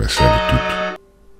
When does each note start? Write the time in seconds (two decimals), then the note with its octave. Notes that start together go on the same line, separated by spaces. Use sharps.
0.17 F#3 D#4 A4 D#5 A#5